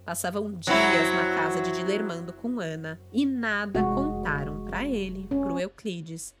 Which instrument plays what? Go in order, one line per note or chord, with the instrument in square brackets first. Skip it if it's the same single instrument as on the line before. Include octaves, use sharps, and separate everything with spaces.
[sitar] F#3 C4 E4
[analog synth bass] F1 [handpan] G#3 F#4
[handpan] C#4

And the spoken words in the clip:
Passavam dias na casa de Dilermando com Ana e nada contaram para ele, pro Euclides.